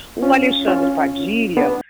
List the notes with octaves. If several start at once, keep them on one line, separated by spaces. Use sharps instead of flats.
C#4 F4
C#4 F4
B3 D4